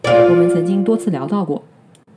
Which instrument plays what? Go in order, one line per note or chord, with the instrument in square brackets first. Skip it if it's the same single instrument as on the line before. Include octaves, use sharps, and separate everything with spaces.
[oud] F4 D5